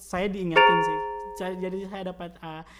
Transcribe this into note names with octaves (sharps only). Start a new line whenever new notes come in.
G#4 C5 A#5 A6 D7 F7